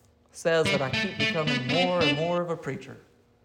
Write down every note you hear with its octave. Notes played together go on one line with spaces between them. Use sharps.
G3
A3
A3
B3
B3
C4
D4